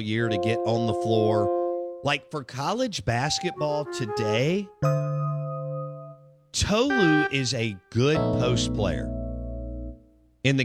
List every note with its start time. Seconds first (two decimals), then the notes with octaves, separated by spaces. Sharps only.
0.20 F4 C5
3.21 G5
3.55 F#4
3.68 G#4
3.84 F4
4.07 G#4
4.82 D3 C5 E5 D#6
6.90 G4
8.15 A#1 A3 B3 D#4 C#5 E5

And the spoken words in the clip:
year to get on the floor. Like for college basketball today, Tolu is a good post player in the